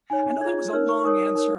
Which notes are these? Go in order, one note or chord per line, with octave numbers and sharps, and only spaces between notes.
D#4 C#5 G#5
F4 G#4 C#5 G#6
D#4 A#4 C#5 F6
C#6
D#4 A#4 C#5 D#6
D#4 A#4 C#5